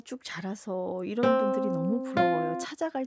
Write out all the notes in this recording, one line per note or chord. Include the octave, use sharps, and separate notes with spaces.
C4
F4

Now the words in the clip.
쭉 자라서 이런 분들이 너무 부러워요. 찾아갈